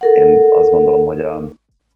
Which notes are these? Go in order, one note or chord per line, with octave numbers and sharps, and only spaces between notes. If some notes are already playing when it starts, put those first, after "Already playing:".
A4 A#4 F#5